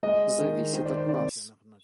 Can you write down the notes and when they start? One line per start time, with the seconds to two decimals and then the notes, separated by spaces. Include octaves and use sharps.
0.03 G#3 D#5
0.39 D#3
0.74 D#3 C5
0.85 D5
0.97 C5
1.09 C3 D5